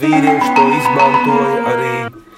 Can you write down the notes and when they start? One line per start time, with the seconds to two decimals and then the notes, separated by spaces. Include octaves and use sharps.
0.02 D#4
0.13 C#4 G5
0.27 G5
0.41 B3 B5
0.56 A#5
0.66 C#4
0.71 B3
0.85 B5
1.00 A#5
1.14 B5
1.28 A#3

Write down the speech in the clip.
vīrieši to izmantoja arī,